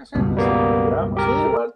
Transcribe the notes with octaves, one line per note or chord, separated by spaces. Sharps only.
C#2 G2 B2
G3 A#3 B3
G4 A#4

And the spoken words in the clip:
hacer y si nos ayudábamos, sí, igual,